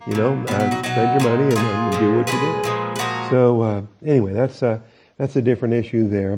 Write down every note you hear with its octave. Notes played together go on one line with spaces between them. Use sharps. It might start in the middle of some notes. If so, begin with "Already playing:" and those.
Already playing: A#3
B2 F#3
B2 F#3 B3
B3
D#4 F#4
B2 F#3 D#4 F#4
A#2 F3 G#3
A#4
A#2 F3 G#3 F4 G#4
A#2 F3 G#3
A#2 F3 G#3 G#4 B4
A#2 F3 G#3
B4
A#2 F3 G#3 F#4 A#4